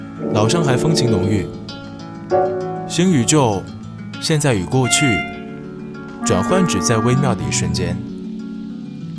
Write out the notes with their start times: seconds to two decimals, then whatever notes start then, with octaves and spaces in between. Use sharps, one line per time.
0.20 D#3 F#3 A3 D4 F4 A4
2.31 F#4 C#5 D5 F#5
4.84 F5
6.19 A#3
6.49 D4 D#4 A4
7.13 F#3
7.40 B2 G3